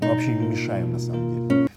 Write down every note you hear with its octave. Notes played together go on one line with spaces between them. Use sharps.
B2 D#4
A#3 F4 A#4
B2
A#3 F4 A#4
C#4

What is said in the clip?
Мы вообще им мешаем на самом деле.